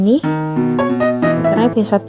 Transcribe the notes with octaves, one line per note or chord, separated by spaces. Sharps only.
D#3
B2
C#5
B2
D#5
E3 D#5
E5
E3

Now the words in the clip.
ini. Karena episode